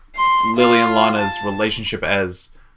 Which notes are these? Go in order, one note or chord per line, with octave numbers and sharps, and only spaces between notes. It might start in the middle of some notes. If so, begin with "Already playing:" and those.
C6
F4
A5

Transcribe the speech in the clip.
Lily and Lana's relationship as